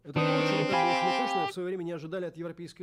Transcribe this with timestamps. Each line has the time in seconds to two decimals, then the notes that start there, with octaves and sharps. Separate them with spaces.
0.16 D#3 C4 D4 B4 D#6
0.73 G4 F5 G5 G#5 B5